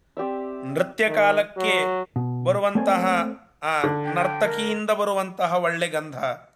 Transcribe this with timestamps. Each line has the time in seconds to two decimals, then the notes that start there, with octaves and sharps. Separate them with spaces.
0.17 C4 G4 D5 E5
1.08 D#3
1.57 F#3
2.16 B2
2.75 A3 A#3 C4 C#5 D5 G#5
3.84 D3
4.05 G5
4.18 G5
4.44 A#4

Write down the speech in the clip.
ನೃತ್ಯ ಕಾಲಕ್ಕೆ ಬರುವಂತಹ, ಆ, ನರ್ತಕಿಯಿಂದ ಬರುವಂತಹ ಒಳ್ಳೆ ಗಂಧ.